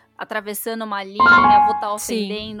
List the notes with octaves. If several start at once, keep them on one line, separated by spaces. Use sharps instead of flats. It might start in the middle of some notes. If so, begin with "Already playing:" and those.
C6
F6
C6
C#6
G#5